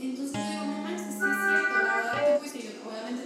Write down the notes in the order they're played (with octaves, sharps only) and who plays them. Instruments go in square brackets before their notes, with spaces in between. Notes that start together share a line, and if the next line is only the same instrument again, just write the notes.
[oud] G#3
[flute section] G4 F#6
[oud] C#4 D4